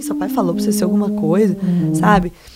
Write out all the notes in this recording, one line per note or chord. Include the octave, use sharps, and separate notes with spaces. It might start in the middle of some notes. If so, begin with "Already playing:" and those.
D4
C4
G#3
G3
F3
D#3
F3